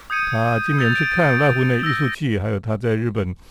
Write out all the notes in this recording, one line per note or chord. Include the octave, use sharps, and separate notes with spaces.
D#6 G6 G#6 C#7 D#7
E6 G6 A6 F7
D7
E6 A#6